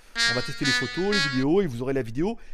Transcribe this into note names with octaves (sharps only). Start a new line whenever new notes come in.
A#3
B3
C#4